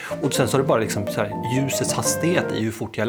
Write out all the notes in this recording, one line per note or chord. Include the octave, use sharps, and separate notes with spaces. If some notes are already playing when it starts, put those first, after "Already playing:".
A1 D5
A#4
G2 F3 A#3 C5
C5
A1
G2 F3 A#3
D#5
A1 D5
D#5
G2 F3 A#3 A5
A5
G2 D#5
D#5
D3 F3 A3
D5
G2 C5
D3 F3 A3
A#4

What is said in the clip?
Och sen så har det bara liksom så här, ljusets hastighet i hur fort jag